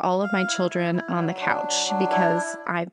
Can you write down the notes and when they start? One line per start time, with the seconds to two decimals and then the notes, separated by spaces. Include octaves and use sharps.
0.23 F5
0.47 E4
0.70 E4
0.94 E4
1.17 F#3
1.41 D4
1.65 F#3
1.88 D4
2.11 E4
2.36 E4